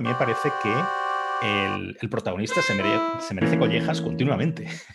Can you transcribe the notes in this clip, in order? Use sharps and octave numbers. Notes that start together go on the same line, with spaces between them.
F#4 G4 C5 D5
C5
E4
E3 A3 A#3 C#4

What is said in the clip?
mí me parece que el, protagonista se, merece collejas continuamente,